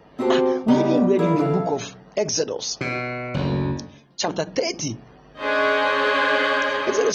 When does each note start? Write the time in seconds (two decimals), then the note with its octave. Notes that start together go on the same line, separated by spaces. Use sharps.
0.19 C4 E4 F#4 G4 C5 A5
0.68 C#3 G3 B3 D#5 G5 A#5
0.97 F2
1.19 E4 G#4 A#4 D5 F5
1.38 F2 E3 A4 C#5 F5
2.81 B2
3.34 F#1 D2
5.40 C#4 D4 G#4 C5 C#5 D#5